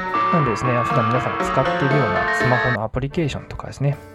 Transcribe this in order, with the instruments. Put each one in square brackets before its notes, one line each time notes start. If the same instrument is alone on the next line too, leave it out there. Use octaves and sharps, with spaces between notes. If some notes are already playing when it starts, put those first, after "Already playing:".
Already playing: [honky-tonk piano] F#3
[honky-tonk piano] A2 [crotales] D6
[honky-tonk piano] A2
[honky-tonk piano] A2 [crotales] C#6
[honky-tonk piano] A#3 [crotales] E6
[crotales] D#6
[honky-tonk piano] A2 [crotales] D6
[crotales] D#6
[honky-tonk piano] F#3
[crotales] D#6
E6
[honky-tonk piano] F3 [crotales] F#6
[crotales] G6
[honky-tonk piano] A3
[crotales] G6
[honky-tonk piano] A#2 [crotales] A6
[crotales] A#6
[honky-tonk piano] A3 [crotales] A6
[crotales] G#6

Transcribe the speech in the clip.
なんでですね、普段皆さんが使っているようなスマホのアプリケーションとかですね、